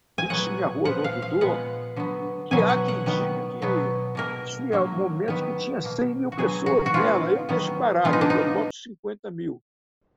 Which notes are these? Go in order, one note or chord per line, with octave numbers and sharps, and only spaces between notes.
G#5
A#2 F#3 B3 F#5
A#2 F3 B3 F#5
F5
F5
A#2 G#3 B3 F#5
D3 F#3 B3
B2 F#3 B3 G#5
F#5
F#5
D#3 F#3 B3
B2 F#3 B3
B2 A#3 A#4
D3 F#3 A#3
D#3 F#3 B3
B2 A#3
F#4
D3 F#3 B3 G#4
F#4
F#4
D3 G#3 B3 F4
D#3 F#3 B3
D3 G#3 B3 F4
D#4
D4
D#4